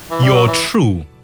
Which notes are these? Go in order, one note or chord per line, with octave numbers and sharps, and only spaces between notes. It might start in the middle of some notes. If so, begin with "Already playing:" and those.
E3
G3
F#3
E3